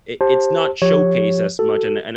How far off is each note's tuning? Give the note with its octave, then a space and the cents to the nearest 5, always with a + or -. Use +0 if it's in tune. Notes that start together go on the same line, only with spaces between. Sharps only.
G4 +0 C5 +25 A5 +0
F3 +20 G4 +0 C#5 +0
F#4 +40 A4 +5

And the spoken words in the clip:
it, it's not showcased as much. And and